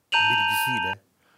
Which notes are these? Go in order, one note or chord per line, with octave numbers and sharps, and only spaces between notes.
A5 A#5 G6 D#7 F7 F#7